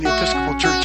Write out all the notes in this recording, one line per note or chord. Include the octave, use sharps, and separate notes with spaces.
A3 F#4
C#4
C#4 F#4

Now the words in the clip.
the Episcopal Church